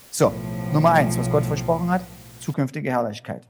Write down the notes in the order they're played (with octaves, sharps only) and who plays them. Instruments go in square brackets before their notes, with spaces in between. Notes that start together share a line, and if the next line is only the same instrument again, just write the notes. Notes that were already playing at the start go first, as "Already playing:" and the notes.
[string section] B1 A2 F3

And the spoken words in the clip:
So, Nummer eins, was Gott versprochen hat, zukünftige Herrlichkeit.